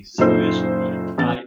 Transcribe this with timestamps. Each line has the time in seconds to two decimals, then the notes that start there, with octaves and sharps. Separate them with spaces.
0.18 F#1 A#2 D#4 A4 C5 E6
1.18 A1 B3 A6